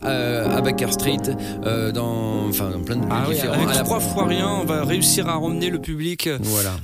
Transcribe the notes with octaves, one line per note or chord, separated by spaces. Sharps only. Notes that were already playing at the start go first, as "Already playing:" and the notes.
Already playing: A#2 G#3 D#4 G4
A#2 G3 C#4 G#4
G#2 G3 C4 G4 A#4
C3 F3 G#3 C4
G3 C4 D#4 G4 A#4
C3 F3 G#3
A#2 F3 G#3 C#4 G#4
G#2 F3 G#3 C4 G4
C#3 F3 A#3 D#4
A#2 G#3 C4 F4 G#4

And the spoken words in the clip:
euh, à Baker Street, euh, dans enfin dans plein de lieux Ah oui, différents. avec à la- trois fois rien, on va réussir à emmener le public euh, Voilà.